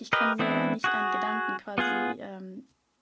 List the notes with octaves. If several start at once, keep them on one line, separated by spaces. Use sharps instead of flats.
G4 A#4 B4 D#5
E3 B3 C4 D4 E4
F#4 G#4 F#5
B3 F4 G#4 F#5